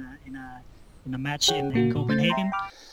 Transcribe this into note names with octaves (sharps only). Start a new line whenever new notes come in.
G#4 C#5 F#5 G5
A#2 A#3 F#4
A#2 F#4
A3 C5 G6 A6
E5 G5 A#5 C6
G5 B5 D6 F6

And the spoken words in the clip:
a, in a in a match in, in Copenhagen.